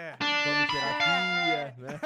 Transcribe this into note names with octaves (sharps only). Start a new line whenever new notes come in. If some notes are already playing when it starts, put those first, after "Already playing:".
D4
B5
F5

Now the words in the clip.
é. Tome terapia, né?